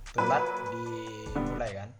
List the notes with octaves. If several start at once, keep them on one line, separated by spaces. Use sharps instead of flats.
A#2 F#3 A#3 B4
D3 G3 B3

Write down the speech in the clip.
telat dimulai kan.